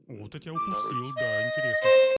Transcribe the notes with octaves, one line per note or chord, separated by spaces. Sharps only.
D6
D#5
C5